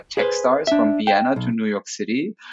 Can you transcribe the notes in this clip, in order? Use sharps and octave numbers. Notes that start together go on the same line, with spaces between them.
G#4 B4 C5
D4 E5
G5
B1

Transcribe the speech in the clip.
Techstars from Vienna to New York City.